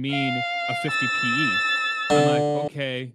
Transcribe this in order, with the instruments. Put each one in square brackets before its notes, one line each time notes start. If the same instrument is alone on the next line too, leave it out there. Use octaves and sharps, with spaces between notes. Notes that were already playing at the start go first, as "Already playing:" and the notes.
[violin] F5
E6 A6
[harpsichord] D3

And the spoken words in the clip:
mean a 50 PE. I'm like, okay,